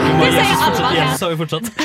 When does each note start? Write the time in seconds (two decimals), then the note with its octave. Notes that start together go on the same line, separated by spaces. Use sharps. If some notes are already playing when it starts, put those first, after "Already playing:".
Already playing: G1 F2 C3 F3
0.12 G5
0.33 G5
0.54 A#5
0.75 G5
0.95 G5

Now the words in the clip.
Vi må ha Jesus fortsatt. Jesus har vi fortsatt.